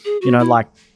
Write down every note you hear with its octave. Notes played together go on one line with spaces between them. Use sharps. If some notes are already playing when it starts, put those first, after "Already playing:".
G#4
F#4
E4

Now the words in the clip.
You know, like